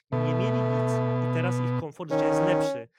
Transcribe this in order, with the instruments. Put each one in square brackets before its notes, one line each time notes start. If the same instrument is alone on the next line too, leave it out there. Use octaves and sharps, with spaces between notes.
[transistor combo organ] B2 [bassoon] A3
[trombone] D#3 [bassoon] C#4